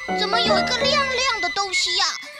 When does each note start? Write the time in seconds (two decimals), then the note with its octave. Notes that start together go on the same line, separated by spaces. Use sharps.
0.08 F#3 F#5
0.33 F5
0.45 D#2 D#5
0.56 F5
0.81 D#2 C#5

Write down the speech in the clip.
怎么有一个亮亮的东西呀、